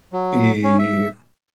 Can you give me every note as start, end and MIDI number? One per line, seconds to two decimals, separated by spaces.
0.13 0.52 54
0.64 0.77 61
0.79 1.09 76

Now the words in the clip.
e